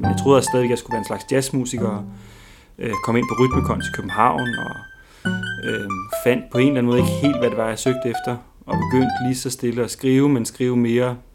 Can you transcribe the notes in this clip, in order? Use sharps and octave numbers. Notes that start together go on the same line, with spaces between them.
G2 D3 F#3 G5
A5
A5
A2 G3
C6
C6
D6
C6
E2 D3 F#3 D6
G6
A6
G6
A6
G6
A2 F#3 F#6
F#6
G6
G6
F#6
D6
E5
D5
B4
G2 E3 G3 C5
E5
D5
C5
E5
F#5
F#2 E3 G3 A5
B5
A5
F#5
G5
F#5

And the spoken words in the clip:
Men jeg troede også stadig, at jeg skulle være en slags jazzmusiker, øh, komme ind på Rytmekons i København, og øh, fandt på en eller anden måde ikke helt, hvad det var, jeg søgte efter, og begyndte lige så stille at skrive, men skrive mere